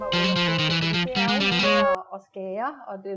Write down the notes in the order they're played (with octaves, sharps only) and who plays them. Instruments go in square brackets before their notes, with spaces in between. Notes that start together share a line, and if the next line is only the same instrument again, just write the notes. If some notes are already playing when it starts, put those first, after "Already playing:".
Already playing: [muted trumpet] C5
[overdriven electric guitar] F3
F#3
F3
E3
D#3
E3
E3
F3
G3
G#3
G3
F3
G3
[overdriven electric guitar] G#3 [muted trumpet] C#5